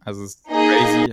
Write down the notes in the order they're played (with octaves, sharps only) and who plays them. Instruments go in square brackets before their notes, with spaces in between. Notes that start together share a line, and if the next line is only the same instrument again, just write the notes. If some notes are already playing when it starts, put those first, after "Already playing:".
[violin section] A#3 D#4 G#4 D#5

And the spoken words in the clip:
Also es crazy.